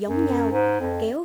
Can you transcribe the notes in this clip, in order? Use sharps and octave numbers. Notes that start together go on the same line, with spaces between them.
F#2
G#2
F2